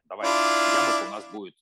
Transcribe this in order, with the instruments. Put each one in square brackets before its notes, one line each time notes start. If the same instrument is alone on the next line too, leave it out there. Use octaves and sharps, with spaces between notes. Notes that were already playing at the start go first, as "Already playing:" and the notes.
[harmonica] D4 E4 F4